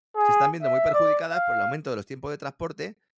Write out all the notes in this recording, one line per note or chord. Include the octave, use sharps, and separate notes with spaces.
G#4
E5
D5
F5